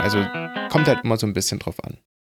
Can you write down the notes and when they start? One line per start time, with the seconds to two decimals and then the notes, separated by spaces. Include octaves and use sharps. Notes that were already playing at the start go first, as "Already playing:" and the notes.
Already playing: B3 B4
0.13 G3 A#3
0.34 E3
0.56 G#3 C4
0.77 F3 B3 B4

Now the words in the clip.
Also kommt halt immer so ein bisschen drauf an.